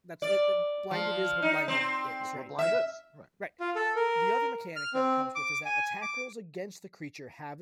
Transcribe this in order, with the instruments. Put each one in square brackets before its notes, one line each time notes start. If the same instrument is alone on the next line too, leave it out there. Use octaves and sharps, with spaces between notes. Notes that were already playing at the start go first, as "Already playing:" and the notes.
[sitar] D5
F3
D#4
C4
E5
[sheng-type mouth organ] F4
A4
A#4
F6
C4
D6
G#5
D6